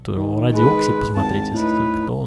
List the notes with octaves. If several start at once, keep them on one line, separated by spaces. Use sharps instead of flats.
D#3
G#3 B4
G#1 A5
A2 D#4 B4